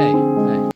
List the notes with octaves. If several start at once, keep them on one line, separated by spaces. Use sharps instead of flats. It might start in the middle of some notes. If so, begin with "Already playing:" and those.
Already playing: D3 G#4
C4
G#3